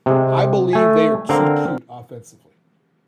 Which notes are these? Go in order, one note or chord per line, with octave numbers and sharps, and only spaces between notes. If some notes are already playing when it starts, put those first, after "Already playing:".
C3 G#3
A3 G#5
D3 C4 A#4 F5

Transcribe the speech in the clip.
I believe they are too cute offensively.